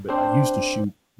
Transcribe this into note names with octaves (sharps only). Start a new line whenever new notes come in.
C4 D4 C5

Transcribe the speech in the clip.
But I used to shoot